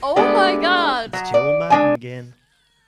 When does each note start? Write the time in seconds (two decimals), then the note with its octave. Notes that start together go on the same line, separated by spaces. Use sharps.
0.16 G#3 A3 B3 D4 G4
1.13 F#3
1.34 D5
1.70 G#3 D4 G#5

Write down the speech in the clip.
Oh my god. It's Joel Madden again.